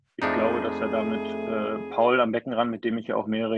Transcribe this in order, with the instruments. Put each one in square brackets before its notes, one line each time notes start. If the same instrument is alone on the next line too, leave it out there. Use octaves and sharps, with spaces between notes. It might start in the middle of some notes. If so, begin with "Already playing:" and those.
[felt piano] F2 E5 [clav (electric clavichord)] F3 D4 D#4 [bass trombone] A3 [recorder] G#4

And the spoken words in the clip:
ich glaube, dass er damit äh, Paul am Beckenrand, mit dem ich ja auch mehrere